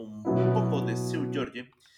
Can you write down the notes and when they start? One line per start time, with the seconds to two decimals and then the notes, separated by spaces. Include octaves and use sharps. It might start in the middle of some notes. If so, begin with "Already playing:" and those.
0.25 B2 F#3 B3 E4